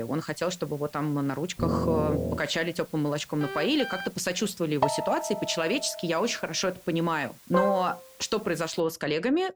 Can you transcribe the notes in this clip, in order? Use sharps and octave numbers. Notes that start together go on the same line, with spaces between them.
F#1 E2 A#2
G4
G5
D#5 E5 A5 A#5
C5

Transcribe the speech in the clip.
Он хотел, чтобы его там на ручках э, покачали теплым молочком напоили, как-то посочувствовали его ситуации. По-человечески я очень хорошо это понимаю. Но что произошло с коллегами?